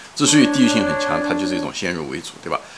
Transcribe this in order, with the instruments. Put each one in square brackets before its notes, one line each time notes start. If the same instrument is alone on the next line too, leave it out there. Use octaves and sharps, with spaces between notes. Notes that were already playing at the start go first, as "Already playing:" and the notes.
[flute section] D4 C#5